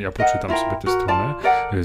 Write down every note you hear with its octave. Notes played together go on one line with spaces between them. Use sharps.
A#4 D#5 F#5
E4 F4 A#4 G5
F#4 A#4
F4 D5 A5
A4 A#4 D5 F#5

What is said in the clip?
ja poczytam sobie tę stronę, e,